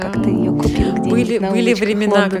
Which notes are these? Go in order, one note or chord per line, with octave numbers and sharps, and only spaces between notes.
A#2 A3 D4
D3
A3 C4 F#4 A4
A#2